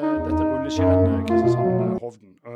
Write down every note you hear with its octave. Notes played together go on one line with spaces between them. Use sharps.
D#4
E2
D#4
F#2
A3
F4
B2
F#3
A3